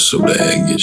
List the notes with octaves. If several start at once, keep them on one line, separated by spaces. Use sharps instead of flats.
D#4
E4
E4